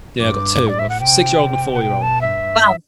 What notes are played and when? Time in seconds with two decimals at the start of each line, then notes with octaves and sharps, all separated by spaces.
0.20 G2 D6
0.60 A2
0.68 D5
0.79 E5
0.89 F#5
1.00 C3 G5
1.40 C3
1.76 F#5
1.81 B2 G5
2.02 A5
2.21 G2 E5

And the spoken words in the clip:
Yeah I've got two a six year old and a four year old wow.